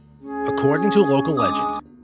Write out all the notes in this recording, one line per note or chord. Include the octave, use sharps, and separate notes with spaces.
C#4 G#4
G#3 G#5 D6 D#6